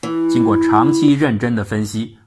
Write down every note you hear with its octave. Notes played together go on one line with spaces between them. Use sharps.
E3